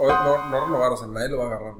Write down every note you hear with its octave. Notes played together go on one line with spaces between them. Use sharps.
F#5 C6 D#6 G6